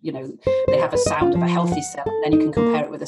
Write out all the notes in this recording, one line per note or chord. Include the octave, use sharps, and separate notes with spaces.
C5
C5
B4
D#5
F4
F3
F#5
A4
D#4
A#3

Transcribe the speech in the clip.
You know, they yeah. have a sound of a healthy cell, and then you can compare it with the